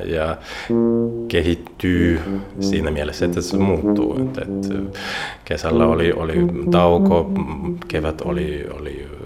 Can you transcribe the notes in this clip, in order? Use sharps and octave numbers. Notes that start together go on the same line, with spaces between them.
A#2
G#2
G2
G2
F2
G2
G#2
C3
G2
A#2
F3
F3
G3
G3
F3
D#3
F3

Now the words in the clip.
ja kehittyy siinä mielessä, että se muuttuu. Että, että kesällä oli, oli tauko, kevät oli, oli